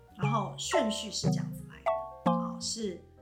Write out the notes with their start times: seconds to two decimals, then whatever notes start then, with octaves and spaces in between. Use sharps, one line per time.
0.23 C#3 G#5 D7
0.71 D5 E5 A5 C6 E6 A#6
1.24 C3 D#3 F#3 B3
1.86 E5 F#5 A5 C#6
2.26 F3 A#3 C5 G#5 C6 D6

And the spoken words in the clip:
然后顺序是这样子来的啊、是